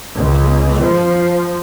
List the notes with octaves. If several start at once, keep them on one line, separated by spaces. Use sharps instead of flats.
C#2
F3